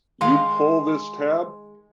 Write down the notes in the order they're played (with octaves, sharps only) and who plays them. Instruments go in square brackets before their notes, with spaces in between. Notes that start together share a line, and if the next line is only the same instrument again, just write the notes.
[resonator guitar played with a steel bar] D#3 G#3 F5 [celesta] C6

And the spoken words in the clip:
you pull this tab